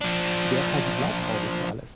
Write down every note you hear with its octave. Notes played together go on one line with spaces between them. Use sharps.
F3 D4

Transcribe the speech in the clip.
der ist halt die Blaupause für alles.